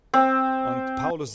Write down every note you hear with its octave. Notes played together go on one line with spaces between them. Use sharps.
C4